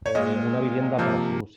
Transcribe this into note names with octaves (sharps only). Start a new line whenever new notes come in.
C#5
A#2 G#3 D#5
C3 F3 A#3